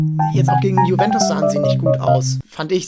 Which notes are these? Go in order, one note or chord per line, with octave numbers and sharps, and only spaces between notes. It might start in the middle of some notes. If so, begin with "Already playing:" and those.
Already playing: D#3
G5 A5
C3
F#5 G#5
G3 G#5 A#5
F#5 G#5
G5
G3 E5 F#5
D5 E5
D5
C3 C#5 D#5
C#5 D#5
C3 D#5 F5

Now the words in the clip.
jetzt auch gegen Juventus sahen sie nicht gut aus, fand ich.